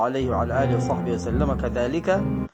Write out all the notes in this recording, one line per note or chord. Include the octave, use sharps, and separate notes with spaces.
E2 A#2
B2 D3 F3 B3 C4
F2
F#1 C#2 A#2 D3 F#3
G#3
D2 C3 D#3 G3 G#3 C4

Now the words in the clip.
عليه وعلى آله وصحبه وسلم كذلك